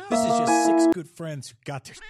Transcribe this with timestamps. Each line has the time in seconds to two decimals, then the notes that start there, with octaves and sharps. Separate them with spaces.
0.12 A#3 E5
0.30 A#3
0.47 E4 G#5
0.65 E4